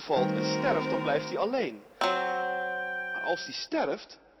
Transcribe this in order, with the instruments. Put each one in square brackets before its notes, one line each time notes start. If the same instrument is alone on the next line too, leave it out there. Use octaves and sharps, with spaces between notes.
[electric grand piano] D#3 [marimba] G3 B4 G5 [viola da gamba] A3 F#4 A#4 [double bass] C4
[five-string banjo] F#3 C4 [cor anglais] G5